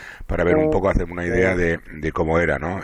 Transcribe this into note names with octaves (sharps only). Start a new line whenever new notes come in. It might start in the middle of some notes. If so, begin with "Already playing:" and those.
D#3
A#2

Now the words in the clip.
para ver un poco, hacerme una idea de, de cómo era, ¿no?